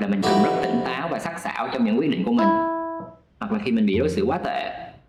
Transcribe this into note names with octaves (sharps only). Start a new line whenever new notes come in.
F2 D#4 E4 F#4 G4 B4
E4
F2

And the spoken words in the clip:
là mình cần rất tỉnh táo và sắc sảo trong những quyết định của mình. Hoặc là khi mình bị đối xử quá tệ,